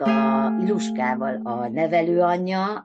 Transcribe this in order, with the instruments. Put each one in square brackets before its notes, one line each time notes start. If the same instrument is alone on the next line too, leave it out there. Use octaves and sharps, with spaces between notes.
[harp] A3 G4 F5 G#5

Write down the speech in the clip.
a Iluskával a nevelőanyja,